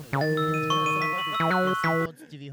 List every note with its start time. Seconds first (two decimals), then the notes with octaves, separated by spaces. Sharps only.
0.13 C#3
0.21 D#3 A6
0.37 E6
0.54 D#7
0.70 C#6
0.86 D#7
1.02 B6
1.18 F#7
1.34 E6
1.40 E3
1.51 F#3 F#6
1.67 C#6
1.84 E3 B6